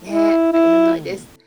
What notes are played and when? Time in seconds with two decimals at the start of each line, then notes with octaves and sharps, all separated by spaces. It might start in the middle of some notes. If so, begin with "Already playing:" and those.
0.09 E4
0.53 E4